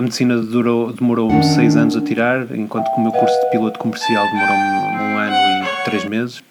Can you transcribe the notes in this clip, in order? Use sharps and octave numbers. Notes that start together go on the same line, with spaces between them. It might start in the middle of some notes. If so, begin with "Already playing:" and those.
D#3 C#4 D4 F#5
E5 G5
B4 D#5 F5 F#5
A5
G5
C4
F#5
C#5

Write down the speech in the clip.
medicina durou, demorou-me seis anos a tirar, enquanto que o meu curso de piloto comercial demorou-me um ano e três meses.